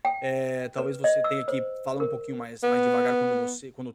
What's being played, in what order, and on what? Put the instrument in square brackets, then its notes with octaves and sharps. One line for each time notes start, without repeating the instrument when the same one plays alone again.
[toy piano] G5
B4
D#5
E6
C5
A#4
[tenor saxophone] B3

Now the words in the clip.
é, talvez você tenha que falar um pouquinho mais, mais devagar quando você quando o